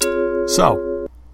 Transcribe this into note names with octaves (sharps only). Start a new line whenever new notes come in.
C4 F4 G#4 C#5